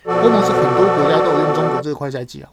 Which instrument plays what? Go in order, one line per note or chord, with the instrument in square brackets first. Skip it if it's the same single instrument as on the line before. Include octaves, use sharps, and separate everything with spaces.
[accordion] B2 F3 F#4 A4 D5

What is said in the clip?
欧盟是很多国家都有用中国这个快筛机啊。